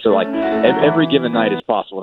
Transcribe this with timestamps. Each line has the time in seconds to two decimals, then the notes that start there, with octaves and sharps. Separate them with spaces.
0.10 A3 A4
0.24 C#4
0.33 E4
0.42 F#4
0.51 A3 A4
0.64 F#3 F#4
0.78 E3 E4
1.33 B3